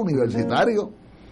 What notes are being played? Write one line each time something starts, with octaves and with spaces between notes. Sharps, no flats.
B2
A#3 C#4